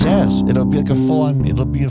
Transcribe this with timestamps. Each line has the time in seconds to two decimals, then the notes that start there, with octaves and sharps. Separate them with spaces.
0.01 C2 G2
0.90 C3
1.40 D2